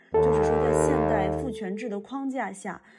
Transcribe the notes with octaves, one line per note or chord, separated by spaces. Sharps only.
D#2 A4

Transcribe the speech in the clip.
就是说，在现代父权制的框架下，